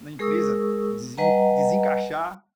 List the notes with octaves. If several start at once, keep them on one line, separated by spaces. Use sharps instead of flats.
G#3 G#4 A#4 C#6 D#6 E6
G3 B4 D#5 F#5 G#5 A#5